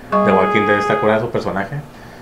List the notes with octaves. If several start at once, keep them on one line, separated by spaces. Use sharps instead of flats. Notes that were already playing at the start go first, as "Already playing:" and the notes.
G3 G#4 D#5 C#6